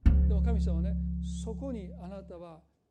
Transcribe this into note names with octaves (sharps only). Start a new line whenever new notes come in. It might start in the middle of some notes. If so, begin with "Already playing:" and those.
C#2 F3